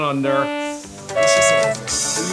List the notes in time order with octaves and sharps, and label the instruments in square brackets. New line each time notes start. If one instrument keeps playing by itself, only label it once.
[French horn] D4
[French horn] C#5 [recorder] E5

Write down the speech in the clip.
under. And she said, Do